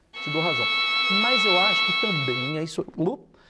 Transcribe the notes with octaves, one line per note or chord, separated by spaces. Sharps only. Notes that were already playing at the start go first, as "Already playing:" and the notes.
C#6 E6